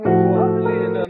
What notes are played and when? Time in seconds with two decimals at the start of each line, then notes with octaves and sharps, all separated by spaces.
0.05 A2 F3 F#4
0.35 A4
0.65 A#4